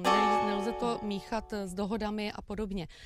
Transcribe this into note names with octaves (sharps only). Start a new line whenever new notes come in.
F#4 A4 D5 G#5